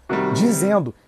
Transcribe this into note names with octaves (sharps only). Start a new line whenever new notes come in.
C3 D#3 G3 F#4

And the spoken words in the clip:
dizendo